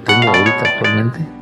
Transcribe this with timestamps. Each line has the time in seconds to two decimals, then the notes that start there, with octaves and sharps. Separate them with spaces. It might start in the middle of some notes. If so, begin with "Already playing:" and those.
0.08 B2 F#5
0.22 F5
0.27 B2
0.34 D5
0.46 G#3 C#5
0.65 A2 D5
0.84 G#3 D5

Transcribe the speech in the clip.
tengo ahorita actualmente